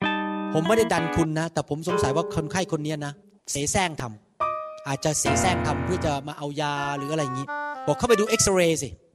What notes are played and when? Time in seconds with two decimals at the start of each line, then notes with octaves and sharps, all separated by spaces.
0.02 G3 D#4 A5
0.65 A#3 E4
0.98 B3 D4 G#4 D5
1.89 G3 G#3 A4
4.40 D#5 D6 D#6
5.26 F1 A#2 F5 E7
6.76 F4
6.96 F#4
7.19 F#4
7.48 D4
7.74 C4
8.08 D5
8.26 E5